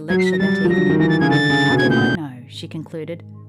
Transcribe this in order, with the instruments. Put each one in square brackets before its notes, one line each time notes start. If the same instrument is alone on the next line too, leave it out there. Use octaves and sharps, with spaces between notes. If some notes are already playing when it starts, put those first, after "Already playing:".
[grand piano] F#3 [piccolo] G#6
[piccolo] C7
B6
A#6
[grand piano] G3 [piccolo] A6
[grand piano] F3
[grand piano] F#3 [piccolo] A#6
[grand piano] D#3
[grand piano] E3 [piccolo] A#6
[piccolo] A6
[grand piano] C#3 [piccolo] G#6
[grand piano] D3 [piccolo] A6
[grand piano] C#3
B2
[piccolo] G#6
[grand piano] A2
[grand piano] A#2 [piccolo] G6